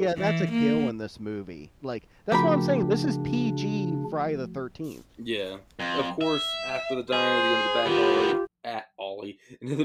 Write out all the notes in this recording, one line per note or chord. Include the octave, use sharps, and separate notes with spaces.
E3
A#3
C#3 F3 A3 D4 F#4 G4 A#4 B5
F2
E5
G#4 C5
D#3 B3 F4 G4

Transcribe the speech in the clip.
Yeah, that's a kill in this movie. Like that's what I'm saying. This is PG Friday the Thirteenth. Yeah. Of course, after the diner, they go into the back alley, at Ollie, into the